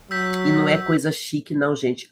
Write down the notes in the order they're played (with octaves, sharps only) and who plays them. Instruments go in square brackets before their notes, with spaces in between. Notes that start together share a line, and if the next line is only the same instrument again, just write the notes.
[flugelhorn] F#3 [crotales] E6 G6 B6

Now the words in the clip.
E não é coisa chique, não, gente.